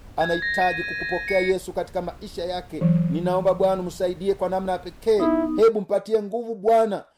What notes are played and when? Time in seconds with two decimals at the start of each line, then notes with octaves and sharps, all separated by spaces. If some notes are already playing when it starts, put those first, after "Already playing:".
0.21 G#6
0.42 A#6
0.61 D#7
1.01 A#6
1.28 C#7
2.81 E3 F#3
5.19 B3 D#4 E4 D#6